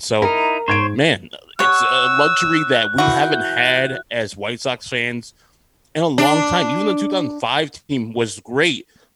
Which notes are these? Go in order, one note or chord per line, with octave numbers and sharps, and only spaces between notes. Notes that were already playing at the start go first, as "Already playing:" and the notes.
D#4 E4 A#4
G#2 C5 C#5 G#6 D7
C#5 F#5 E6 F#6
E3 F#4 G6
D4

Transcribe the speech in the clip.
So, man, it's a luxury that we haven't had as White Sox fans in a long time. Even the 2005 team was great.